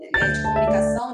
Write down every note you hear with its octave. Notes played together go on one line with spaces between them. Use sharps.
A6
D2 G6
A5
E5
A3 D5